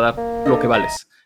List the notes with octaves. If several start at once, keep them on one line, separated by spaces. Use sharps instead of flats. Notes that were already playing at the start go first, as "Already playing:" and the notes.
A#3
D4 A4 D#5
D#5 E5 A#5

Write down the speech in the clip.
dar lo que vales.